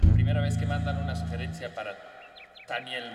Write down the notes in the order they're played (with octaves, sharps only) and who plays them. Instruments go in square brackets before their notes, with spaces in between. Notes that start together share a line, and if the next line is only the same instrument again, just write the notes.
[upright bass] E2 A2